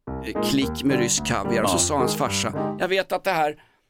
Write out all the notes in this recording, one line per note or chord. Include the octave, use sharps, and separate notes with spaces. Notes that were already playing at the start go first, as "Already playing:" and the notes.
C2
A#2 G#3 D#4 G#4
D#2
D3 G3 D4
D2
D3 G3 A#3
F2
D#3 G#3 D#4 G#4
G2
D3 G#3 D#4 G4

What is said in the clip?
eh, klick med rysk kaviar och så Ja. sa hans farsa, jag vet att det här